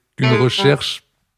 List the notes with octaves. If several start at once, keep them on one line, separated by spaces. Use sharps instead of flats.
A3
G#3
G3